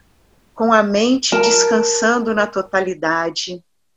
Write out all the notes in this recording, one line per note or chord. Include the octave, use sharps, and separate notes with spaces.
A#4 A5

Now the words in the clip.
com a mente descansando na totalidade,